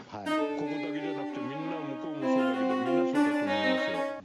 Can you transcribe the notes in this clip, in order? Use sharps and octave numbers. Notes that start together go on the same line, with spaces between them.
D#4
D4 A4
G#4
G4
C#4
D#4
C4 E4
F4
C4 F#4
F#4
C4 F4
C#4 D4
D4
C#4 D#4
C4
C#4
C#4